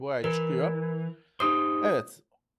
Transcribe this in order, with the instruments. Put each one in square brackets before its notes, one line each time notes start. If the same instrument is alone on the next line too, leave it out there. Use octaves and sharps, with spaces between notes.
[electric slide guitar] E3 [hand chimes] A#4
[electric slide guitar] D#4 G4 C5 [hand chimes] D#6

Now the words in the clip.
Bu ay çıkıyor. Evet.